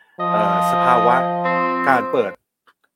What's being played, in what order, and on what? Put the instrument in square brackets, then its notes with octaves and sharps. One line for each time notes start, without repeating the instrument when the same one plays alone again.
[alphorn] F3 [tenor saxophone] D#5
[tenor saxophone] C4